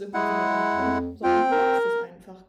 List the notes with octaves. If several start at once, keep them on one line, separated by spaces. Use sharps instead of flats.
G#3 E4 G#4 F#5
F2
C4 F4 G5
A#4